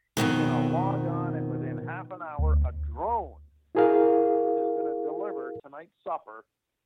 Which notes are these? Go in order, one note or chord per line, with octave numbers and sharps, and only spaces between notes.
F2 G#2 B2 D#3
D2
E4 F#4 G#4 A#4 F5